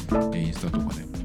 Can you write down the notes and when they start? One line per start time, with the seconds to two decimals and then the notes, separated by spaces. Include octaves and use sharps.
0.11 A3 E4 A4 D5 A5
0.74 A3